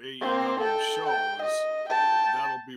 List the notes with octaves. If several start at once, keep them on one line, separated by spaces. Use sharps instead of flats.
A#3 C4
A4 G5
G5
D#5
G5 A5